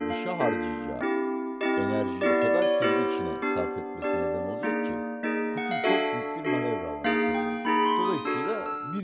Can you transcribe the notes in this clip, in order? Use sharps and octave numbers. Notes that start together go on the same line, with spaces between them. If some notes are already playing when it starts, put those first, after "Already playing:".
Already playing: A#3 D4 F4 A4
F5
A#3 D4 F4 A4
C4 E4 G4
C4 E4 G4 D#5
B3 E4 G4 D5
D5
C#5
B3 E4 G4 C5
B3 D4 G4
B3 D4 G4 D5
A#3 D#4 G#4
A#3 D#4 G#4 D#5
F#5
F5
D4 F#4 A4 E5
D4 F#4 A4
A#3 D#4 G#4 F5
G5
A#3 D#4 G#4 B5
C6
D#6
D4 F#4 A4 E6
F6
E6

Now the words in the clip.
dışa harcayacağı enerjiyi o kadar kendi içine sarf etmesine neden olacak ki Putin çok büyük bir manevra alanı kazanacak. Dolayısıyla bir